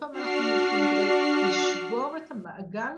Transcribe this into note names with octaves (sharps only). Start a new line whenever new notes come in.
D4 F#4 F6 C7